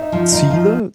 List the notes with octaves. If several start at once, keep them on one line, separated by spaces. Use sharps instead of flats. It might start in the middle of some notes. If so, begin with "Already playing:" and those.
Already playing: D#4 E5
F3
D#4
F3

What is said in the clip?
Ziele.